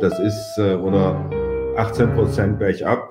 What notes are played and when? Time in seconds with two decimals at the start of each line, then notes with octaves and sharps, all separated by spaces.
0.12 E5
0.87 F#2 D3 G3
1.32 C2 A#4
1.93 D#2 C#3